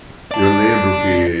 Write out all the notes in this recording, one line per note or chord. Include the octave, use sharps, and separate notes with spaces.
D5 A5